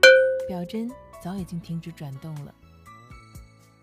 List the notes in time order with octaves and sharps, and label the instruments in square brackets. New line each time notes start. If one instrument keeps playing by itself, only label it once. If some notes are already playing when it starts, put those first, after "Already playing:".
[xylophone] C5 F#6 G6 D7 G7